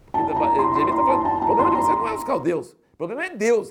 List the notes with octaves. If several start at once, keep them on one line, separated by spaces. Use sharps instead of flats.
A5
A#5
C6
C6
A#5
A5
A5
A#5
C6
A#5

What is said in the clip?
porque eh, Jeremias está falando: o problema de você não é os caldeus, o problema é Deus,